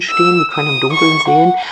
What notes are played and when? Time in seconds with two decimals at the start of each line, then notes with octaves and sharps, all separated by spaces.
0.10 E6
0.53 D#6
0.93 C#6
1.27 F#5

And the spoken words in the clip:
stehen, die können im Dunkeln sehen.